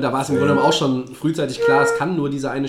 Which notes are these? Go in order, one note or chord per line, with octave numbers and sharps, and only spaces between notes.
A4
A#4
A#4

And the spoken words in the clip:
Da war es im Grunde genommen auch schon frühzeitig klar, es kann nur dieser eine